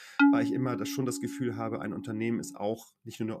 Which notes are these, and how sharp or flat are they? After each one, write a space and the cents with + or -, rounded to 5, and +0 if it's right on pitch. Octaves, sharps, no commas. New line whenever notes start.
C#4 +35